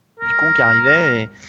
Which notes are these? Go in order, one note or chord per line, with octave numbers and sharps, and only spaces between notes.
A#4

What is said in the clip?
Rubicon qui arrivait